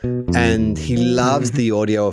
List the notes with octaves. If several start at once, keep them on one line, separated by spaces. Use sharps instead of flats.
B2
F2
D#2
F3
B2